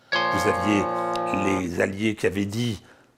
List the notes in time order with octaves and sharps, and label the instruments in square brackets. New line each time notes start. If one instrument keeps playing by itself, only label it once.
[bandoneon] A#2 F3 [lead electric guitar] C#5 C6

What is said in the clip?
vous aviez les Alliés qui avaient dit